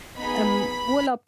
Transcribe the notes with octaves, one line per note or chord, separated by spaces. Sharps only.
B3 D#4 G#4 B5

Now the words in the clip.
ähm, Urlaub